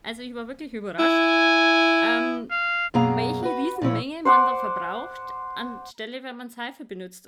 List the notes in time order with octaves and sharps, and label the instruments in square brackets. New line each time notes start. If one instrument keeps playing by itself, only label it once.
[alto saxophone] E4 [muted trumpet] G#5
[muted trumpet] F5
[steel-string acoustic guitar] F#2 B2 A#3 G#4 F5 A#5
F#4 B4
A#2 F3 E4 C#5
[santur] C5 F#5 C6 D6